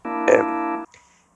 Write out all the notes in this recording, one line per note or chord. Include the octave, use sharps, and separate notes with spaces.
A#3 D4 E4